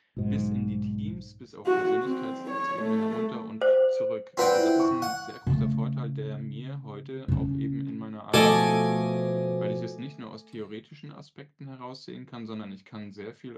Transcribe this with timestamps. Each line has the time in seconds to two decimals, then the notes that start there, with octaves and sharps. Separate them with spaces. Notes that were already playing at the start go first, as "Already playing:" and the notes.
0.17 B1 G#2
1.66 F#4
2.03 C4
2.51 C#5
2.83 A3
3.62 C5
4.37 C4 F4 B4 D5 F#5 G5
4.57 E4
4.80 C#6
5.02 F#5
5.47 C#3 A3
7.28 C#3 C#4
8.34 B2 F3 A3 A4 D#5 G#5 D6